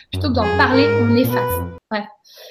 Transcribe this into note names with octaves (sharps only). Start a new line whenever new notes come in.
F#2
F2
G#4
F#2
G#2 A#4
A#2
B2 B4
F2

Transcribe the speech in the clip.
Plutôt que d'en parler, on efface. Bref.